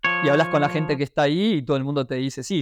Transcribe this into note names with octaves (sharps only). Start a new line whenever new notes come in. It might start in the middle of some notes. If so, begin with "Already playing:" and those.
F3 C#5